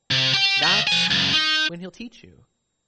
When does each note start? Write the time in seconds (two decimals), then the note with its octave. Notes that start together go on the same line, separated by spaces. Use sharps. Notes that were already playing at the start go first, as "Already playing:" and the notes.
0.11 C3
0.34 G4 G5
0.63 D#5 F5
0.87 F3 G#5
1.11 C#2 F#2
1.33 D#4